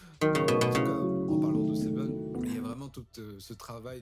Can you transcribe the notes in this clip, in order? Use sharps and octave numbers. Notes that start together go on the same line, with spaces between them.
D#3 F#3
C#3
B2 A3
B2
C#3 E4
F#3
D#3
A3
A3
A3
B3